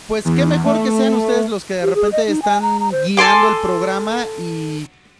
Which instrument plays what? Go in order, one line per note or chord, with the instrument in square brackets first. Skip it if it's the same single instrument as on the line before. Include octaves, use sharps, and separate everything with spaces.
[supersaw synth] E2
A3
[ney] G4
G#4
D#5
D#4
G#5
A#5
A#5
C5
[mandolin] A4 G#5 C6 D6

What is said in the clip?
pues qué mejor que sean ustedes los que de repente están guiando el programa y,